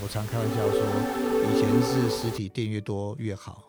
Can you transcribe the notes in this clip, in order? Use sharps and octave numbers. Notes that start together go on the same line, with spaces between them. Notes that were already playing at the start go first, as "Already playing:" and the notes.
B3 C#4 G4 A4